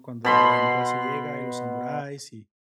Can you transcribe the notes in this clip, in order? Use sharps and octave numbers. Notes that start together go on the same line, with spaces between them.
B2 B5 C6